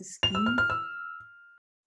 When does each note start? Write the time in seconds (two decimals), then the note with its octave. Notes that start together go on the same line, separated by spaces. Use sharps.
0.23 F7
0.35 E6
0.46 F6
0.58 F6
0.70 E6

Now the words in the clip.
es ging,